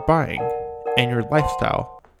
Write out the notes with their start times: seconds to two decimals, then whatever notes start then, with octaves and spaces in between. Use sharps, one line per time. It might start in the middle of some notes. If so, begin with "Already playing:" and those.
Already playing: A4 D#5 G5 A#5
0.37 A#4 D5 F#5 A5
0.86 A#4 D5 F#5 A5
1.35 C5 F#5 A5 C6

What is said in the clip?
buying and your lifestyle